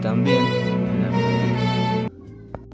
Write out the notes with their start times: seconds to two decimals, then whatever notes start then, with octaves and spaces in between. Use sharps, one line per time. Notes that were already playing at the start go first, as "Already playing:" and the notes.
Already playing: B2 F#3 A3
0.26 B4
1.13 A#4
1.55 A4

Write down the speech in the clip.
también en la minería